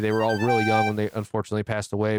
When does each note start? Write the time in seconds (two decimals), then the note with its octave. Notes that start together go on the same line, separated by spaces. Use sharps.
0.10 G6
0.19 A#5
0.29 G6
0.39 A5
0.48 G5